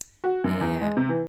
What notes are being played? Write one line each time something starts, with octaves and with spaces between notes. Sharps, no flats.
F#4
F#2
E2
G#3
C3
E3